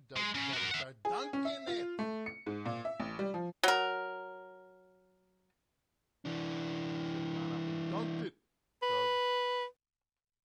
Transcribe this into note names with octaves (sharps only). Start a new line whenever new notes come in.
G#3
C#3
F#4 A#4
E5 F#5
G#4
C#4
E5
F4
A3
C#7
G#2
A#2
E5
A1
G3
F3
F#3 A#4
E3 D4
B4